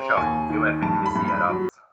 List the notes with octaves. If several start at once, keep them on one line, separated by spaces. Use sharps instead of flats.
D#2 G#5
D#3
G2 A5
B5
G2
B5
F#3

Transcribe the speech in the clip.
försöker vi att effektivisera att